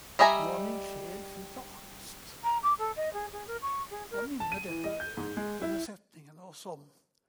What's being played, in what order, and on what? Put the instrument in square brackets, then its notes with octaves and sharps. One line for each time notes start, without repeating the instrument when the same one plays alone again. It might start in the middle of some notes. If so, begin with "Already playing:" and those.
[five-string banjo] G3 D#5 E5 G#5 A#5
[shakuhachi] A#5
D6
A4
D#5
G#4
G#4
A#4
C#6
G#4
A#4
[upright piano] A5
D#7
E3
D#5
G6
G#2
G#3
E4